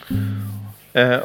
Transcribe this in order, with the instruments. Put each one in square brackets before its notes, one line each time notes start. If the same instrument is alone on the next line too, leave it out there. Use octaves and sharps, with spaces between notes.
[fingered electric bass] G#2 G3 C4